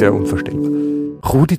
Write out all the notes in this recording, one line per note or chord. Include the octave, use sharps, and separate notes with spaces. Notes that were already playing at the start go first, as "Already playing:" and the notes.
Already playing: D3 F#3 A3 B3
D3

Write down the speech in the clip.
ja unvorstellbar. Rudi